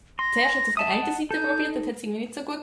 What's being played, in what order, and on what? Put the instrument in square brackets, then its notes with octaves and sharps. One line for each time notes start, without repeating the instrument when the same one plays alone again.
[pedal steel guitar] C6 [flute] A#6
[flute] E5 [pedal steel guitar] A5 D#6
[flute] F#5
[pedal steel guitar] D#4 A4 [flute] G6